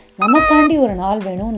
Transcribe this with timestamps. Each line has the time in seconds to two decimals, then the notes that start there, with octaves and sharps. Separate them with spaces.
0.22 D#6
0.28 E6
0.35 D#5